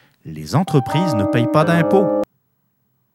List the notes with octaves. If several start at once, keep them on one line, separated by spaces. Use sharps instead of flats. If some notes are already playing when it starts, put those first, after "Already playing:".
G5
D4 D#4
G#2 D5